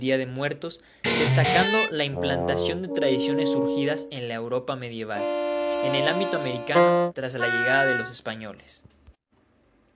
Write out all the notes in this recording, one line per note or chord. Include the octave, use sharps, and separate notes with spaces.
A#3 F4 G#4 A#4 B4
C3
F2 F#3 G#4 A#4 F#5
A4
F2
C#4 A#4
D4 F4
F3
F#4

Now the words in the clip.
Día de Muertos, destacando la implantación de tradiciones surgidas en la Europa medieval, en el ámbito americano tras la llegada de los españoles.